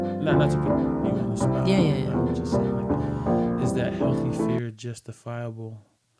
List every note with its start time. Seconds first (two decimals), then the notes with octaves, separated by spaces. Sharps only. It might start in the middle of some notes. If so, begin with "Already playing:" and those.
Already playing: G2 F3 C4 F4
0.28 D2 D3 F3
0.66 C2 C3 E3 A3 D4
1.03 A#1 A2 G3
1.41 C2 C3 G3 C4 E4
1.77 E2 D3 G3
2.14 E2 C3 F3 A#3
2.52 C2 A#2 G3 A#3
2.89 E1 D2 D3
3.26 A#1 A#2 F3 A#3 F4
3.63 F2 E3 G3
4.00 C2 C3 E3 A3 D4
4.38 E3 A3 E4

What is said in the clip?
not not to put you on the spot. Yeah, yeah, but yeah. I'm just saying like, is that healthy fear justifiable?